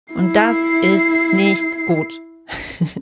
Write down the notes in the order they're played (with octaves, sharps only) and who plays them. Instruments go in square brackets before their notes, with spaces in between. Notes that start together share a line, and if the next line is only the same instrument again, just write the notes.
[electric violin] E4 C7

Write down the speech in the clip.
Und das ist nicht gut.